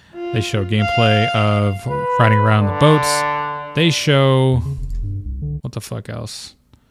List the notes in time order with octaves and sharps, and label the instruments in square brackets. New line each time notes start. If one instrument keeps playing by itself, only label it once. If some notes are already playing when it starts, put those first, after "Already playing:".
[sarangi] F4
F5
[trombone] B4
D3
[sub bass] E2
C#3
E1
E1
G2
C2
D3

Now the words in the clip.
They show gameplay of riding around the boats. They show what the fuck else?